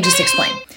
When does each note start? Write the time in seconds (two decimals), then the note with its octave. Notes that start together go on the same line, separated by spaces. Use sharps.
0.04 C5
0.13 C#5
0.23 C5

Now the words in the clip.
just explain